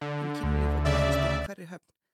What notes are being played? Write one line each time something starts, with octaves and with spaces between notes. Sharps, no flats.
D3
D2
C#3 D5 E5